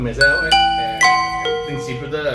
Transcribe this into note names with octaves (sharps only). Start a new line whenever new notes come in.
F#6
G5 F#7
F#5 C6 B6
A#4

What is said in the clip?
mas é, é, é, é o princípio da.